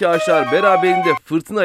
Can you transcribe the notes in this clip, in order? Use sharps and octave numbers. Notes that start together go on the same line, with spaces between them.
D#5
G5
C#6
F#5
F#5
C6